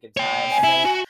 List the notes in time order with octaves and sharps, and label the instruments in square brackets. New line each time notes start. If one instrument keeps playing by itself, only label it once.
[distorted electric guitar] C#5 G5
[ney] G#5
[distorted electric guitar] E4
F#4